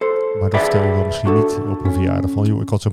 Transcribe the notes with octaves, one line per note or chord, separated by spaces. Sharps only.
A4 C5
G#4 B4 D5 E5 G5 A5
D4 F#4 A4
C#4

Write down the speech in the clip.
maar dat vertel je dan misschien niet op een verjaardag van, joh, ik had zo'n